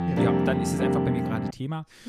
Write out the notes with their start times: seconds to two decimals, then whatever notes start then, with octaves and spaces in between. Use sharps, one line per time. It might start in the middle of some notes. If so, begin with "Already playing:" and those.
Already playing: F2
0.17 C3 G3 A#3 D4
0.47 F2
0.79 C3 G3 A#3 D4